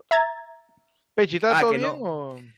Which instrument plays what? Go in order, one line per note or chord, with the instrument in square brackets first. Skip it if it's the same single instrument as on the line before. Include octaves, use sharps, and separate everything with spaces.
[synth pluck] E5 A#5 G#6 A6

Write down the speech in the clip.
todavía. Pechi, ¿está Ah, todo bien? no. o-